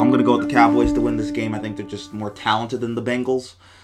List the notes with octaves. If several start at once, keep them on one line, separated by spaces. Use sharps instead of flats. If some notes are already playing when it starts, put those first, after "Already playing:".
Already playing: D4
D4